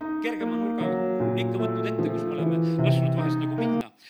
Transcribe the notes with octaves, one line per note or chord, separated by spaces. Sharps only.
D#4
A#3
F#3
A#2
A3
F3
E3
C3
D#4
A#3